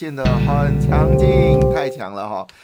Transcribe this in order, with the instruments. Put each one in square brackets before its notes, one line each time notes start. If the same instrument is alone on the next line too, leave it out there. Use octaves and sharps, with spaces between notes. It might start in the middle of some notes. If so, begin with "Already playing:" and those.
[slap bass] B1 A#2 G3 [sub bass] D3
[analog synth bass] C#2 [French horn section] G4 C5